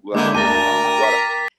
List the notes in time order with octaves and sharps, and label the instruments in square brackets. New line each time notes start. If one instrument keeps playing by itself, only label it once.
[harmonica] D3 D#4 E4 [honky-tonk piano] G#3 A#3 [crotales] D6
[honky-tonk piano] D2 D4 A5 [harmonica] A#4 [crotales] A6 D#7
[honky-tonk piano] G5
[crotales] B6